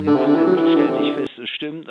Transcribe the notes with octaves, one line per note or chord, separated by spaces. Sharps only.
D3
C3
D3
E3
F#3
E3
E3
D3
C3
D3